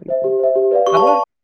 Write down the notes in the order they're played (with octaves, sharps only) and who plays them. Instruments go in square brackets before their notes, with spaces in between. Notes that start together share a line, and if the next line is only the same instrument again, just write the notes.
[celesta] C5 E5
G4
C5 E5
G4
B4 D5 F5
[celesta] G4 [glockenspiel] C#6
[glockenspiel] A5
[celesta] B4 D5 F5
[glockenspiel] A5